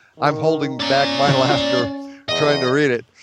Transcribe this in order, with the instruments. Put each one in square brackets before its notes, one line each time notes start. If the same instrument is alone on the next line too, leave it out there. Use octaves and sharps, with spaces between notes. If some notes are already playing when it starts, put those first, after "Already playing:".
[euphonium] D#3
[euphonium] C#4 [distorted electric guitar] D5 A#5
[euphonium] E2 [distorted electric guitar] D#5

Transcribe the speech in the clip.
I'm holding back my laughter trying to read it.